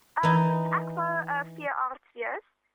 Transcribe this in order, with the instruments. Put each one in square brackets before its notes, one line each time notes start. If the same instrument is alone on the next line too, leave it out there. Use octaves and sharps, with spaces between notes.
[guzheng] E3 D#4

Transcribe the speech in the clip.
Um ek wou 'n uh, veearts wees.